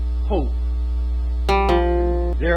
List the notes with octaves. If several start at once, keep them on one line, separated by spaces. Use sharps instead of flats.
G3
F3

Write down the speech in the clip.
hope. And there